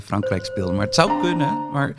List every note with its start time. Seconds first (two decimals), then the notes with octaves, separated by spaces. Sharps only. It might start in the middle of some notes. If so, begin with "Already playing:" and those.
0.23 C5
1.07 D4 A#5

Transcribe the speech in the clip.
Frankrijk speelde. Maar het zou kunnen. Maar